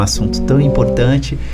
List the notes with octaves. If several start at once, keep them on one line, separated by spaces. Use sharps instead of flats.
F#3 A#3
G3 C4